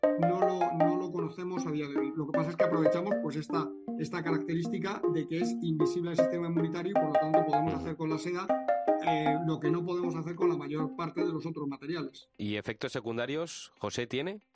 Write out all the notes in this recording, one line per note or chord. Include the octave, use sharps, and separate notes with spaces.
D4 C5 D#5
D5 F5
G#4 D#5 G5
F5 G#5
D4 D#5 G5
G#4
C4
D#4 G#4
C4 D5
C5 D#5
D#4 G#4
C5 D#5
A#3 D5
D4 G4
A#3
D4 G4
A#3
F4 G#4
A#3
F4 G#4
C4 C5 D#5
D#4 G#4
C4 D#5 G5
D#5 G5
D#4 G#4 D#5 G5
F5 G#5
C4
D#4 G#4
C4 D#5 G5
D5 F5
D#4 G#4 D#5 G5
F5 G#5
C4 F5 G#5
F4 G#4
C4
F4 G#4
C4
D#4 G#4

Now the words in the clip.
no lo, no lo conocemos a día de hoy. Lo que pasa es que aprovechamos pues esta, esta característica de que es invisible al sistema inmunitario y por lo tanto podemos hacer con la seda eh, lo que no podemos hacer con la mayor parte de los otros materiales. ¿Y efectos secundarios, José, tiene?